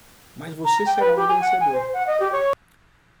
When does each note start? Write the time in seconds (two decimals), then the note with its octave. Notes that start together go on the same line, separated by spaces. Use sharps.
0.65 A#5
0.86 G5
0.99 B4
1.16 G4
1.28 G#5
1.41 F#5
1.60 G#5
1.72 C5
1.93 F#5
2.07 D#5
2.20 G4
2.32 C#5